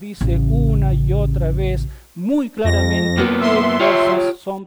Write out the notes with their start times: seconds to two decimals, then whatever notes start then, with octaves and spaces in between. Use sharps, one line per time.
0.21 A1 C#3
2.64 F2 A#6
3.17 F#2 A#3 B3
3.39 E5 C6
3.80 F4 G4 C#5